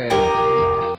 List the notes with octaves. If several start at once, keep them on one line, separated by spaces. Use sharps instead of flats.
G4 A#4 D#5